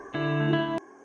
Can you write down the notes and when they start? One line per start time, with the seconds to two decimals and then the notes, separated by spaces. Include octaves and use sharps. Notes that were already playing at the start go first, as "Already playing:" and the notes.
0.14 D3 E4
0.40 A3
0.53 E4